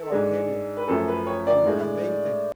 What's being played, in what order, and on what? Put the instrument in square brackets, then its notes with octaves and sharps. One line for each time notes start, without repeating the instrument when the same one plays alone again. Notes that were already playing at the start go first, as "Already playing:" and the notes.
Already playing: [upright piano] A4
G#2 G#3 D4
B4
F#2 F3 A3 C#4 A4
B4
C#5
D5
A2 G#3 D4